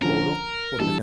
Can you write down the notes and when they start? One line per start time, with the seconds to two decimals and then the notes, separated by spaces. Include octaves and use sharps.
0.01 D3 F3 C#4 A#4
0.79 E3 G3 D4 A4